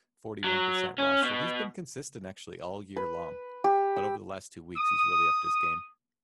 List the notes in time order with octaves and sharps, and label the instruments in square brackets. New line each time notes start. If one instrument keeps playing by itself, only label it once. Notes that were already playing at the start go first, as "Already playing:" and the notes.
[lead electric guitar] F#3
C#4
B2
[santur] B4
G4
E6
[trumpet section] D#6